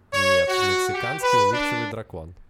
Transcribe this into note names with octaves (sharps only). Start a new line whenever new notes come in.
C#5
F#4
G4
B4
D4